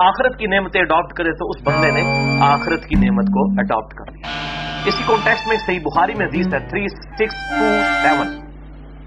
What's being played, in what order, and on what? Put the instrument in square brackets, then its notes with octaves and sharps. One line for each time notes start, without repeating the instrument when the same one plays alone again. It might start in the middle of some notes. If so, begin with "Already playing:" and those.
[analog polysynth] C#3 G#3 [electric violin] A#3 D7
[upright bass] G3 A#3
[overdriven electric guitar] D#2 D3
[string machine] D6
A5
[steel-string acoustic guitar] C#4
C3
F#3
B2
[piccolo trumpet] G5
[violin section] D4 [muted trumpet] F5